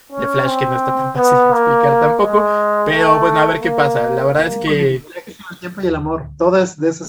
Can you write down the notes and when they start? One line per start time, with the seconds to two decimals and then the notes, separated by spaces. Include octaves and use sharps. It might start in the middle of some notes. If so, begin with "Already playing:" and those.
0.11 C#4
0.46 C4
1.16 B3
1.51 A#3
2.21 G#3
2.92 A3
3.62 A#3
4.32 A#3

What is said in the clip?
de Flash que no está tan fácil de explicar tampoco. Pero bueno, a ver qué pasa. La verdad es que. El tiempo y el amor, todas de esas.